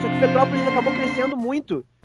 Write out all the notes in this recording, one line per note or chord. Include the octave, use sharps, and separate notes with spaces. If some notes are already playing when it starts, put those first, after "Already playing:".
Already playing: F2 C3 F3 D4 F4
C4 C5
F2 D3 F3 A#3 C5 C6